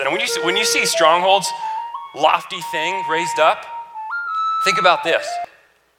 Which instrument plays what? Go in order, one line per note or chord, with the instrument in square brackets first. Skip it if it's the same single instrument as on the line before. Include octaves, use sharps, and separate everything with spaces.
[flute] C#5
A#4
E5
A5
A#5
A#5
A5
A#5
C#6
A#5
A5
F6
E6
A5
E5
D5
F5